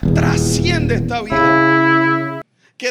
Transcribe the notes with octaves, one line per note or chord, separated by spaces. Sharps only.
D#1 E2
C#3 E4